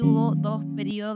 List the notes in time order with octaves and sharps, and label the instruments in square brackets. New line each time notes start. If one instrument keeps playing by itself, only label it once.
[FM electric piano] D#3 F#3 A#3 C#4